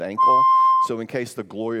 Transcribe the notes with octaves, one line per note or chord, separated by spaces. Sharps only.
C6